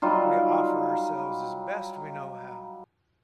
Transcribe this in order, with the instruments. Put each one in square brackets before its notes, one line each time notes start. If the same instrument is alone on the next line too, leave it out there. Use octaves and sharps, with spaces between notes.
[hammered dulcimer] F#3 G3 D#4 F4